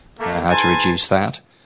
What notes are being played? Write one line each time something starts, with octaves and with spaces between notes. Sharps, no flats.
A3 A#3
G#2 B4 G#5 A5 C6